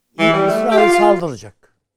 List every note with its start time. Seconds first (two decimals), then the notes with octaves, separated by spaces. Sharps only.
0.19 E3
0.33 G3
0.48 A3
0.72 G4
0.77 F4
0.92 F4